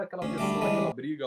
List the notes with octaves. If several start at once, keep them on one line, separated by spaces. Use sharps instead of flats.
D2 C#4
D3 G3 A3 D6
E3 G3 G#3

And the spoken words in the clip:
daquela pessoa, daquela briga